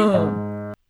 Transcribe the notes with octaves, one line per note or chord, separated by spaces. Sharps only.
G#2